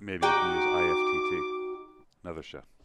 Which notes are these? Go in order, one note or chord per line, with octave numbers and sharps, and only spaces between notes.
D#4 F#4 G5 D6